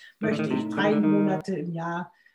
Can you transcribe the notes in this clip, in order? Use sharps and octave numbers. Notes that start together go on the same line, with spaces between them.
A2 D#3
D3
D#3
C3 D#4
D3 D#4
D#3
D3
D#3 D#4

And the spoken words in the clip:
möchte ich drei Monate im Jahr